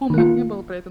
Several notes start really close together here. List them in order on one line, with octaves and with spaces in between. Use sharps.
D#3 A#3 F4